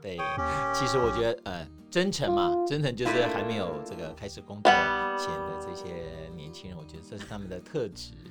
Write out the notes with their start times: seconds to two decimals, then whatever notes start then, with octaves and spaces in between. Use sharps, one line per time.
0.19 C#5 G5 D#6
0.37 D#2 C#4 G4
0.55 D#1
1.03 A#1
2.27 F4
3.05 A3 A#3 D4 E4 F4
4.65 G3 B3 F#5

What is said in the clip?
对，其实我觉得，呃，真诚嘛，真诚就是还没有这个开始工作前的这些年轻人，我觉得这是他们的特质